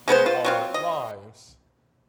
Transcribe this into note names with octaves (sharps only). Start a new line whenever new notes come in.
G#3 B3 B4 C5
F4
F#3 C4 F4
D#5